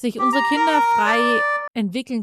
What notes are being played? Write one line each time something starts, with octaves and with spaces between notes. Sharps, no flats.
G4
A#5
A#4
D5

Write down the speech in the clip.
sich unsere Kinder frei entwickeln